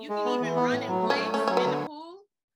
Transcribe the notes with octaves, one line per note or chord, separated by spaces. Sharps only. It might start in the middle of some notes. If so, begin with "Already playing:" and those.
Already playing: A3
G#3
B3
E3
B3
A2
F#3
A3
C#4
A3
A3 C#4
F#3 C#4
B3
D3